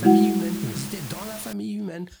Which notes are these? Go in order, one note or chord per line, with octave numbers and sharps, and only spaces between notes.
G3 G#3 E4 F#4 F#5